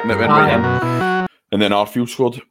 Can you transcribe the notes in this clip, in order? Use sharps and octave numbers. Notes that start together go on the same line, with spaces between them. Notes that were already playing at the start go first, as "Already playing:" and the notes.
Already playing: A#4
G2
G3
F#2
B2 F#4
B2 E4
F#3 F#4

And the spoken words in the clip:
and it went Aye. right in, and then Arfield scored.